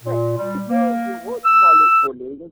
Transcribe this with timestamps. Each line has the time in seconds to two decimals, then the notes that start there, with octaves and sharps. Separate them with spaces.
0.04 A#2
0.38 G3
0.68 A#3
1.45 E6